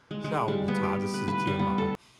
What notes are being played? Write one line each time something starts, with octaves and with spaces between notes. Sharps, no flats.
G#3
G#3
G3
B3
G4
B4
B4
G3
B3
A4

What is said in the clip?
下午茶的时间嘛哈。